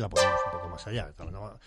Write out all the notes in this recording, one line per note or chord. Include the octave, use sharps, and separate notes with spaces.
C5 D5 G5 A5 B5